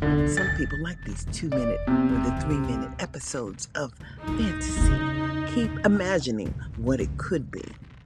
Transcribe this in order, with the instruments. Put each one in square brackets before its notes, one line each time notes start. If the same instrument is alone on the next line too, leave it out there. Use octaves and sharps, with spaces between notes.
[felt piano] D3
A6
D5
C3
[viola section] D#4
[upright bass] E2 C#3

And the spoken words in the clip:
Some people like these two minute or the three minute episodes of fantasy. Keep imagining what it could be.